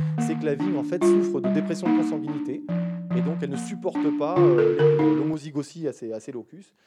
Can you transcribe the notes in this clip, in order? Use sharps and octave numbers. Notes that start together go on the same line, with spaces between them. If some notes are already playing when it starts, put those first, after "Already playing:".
Already playing: D#3
A#3
D4
G3 F4
G3
A#3 D#4
D4
F3
F3
A#3
D4
D3 F4
A4
D3 A#4
D#4